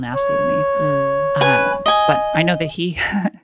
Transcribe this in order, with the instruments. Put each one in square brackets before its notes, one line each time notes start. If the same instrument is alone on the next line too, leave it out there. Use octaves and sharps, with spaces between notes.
[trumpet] C#5
[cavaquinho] B4 G#5
D#5 G#5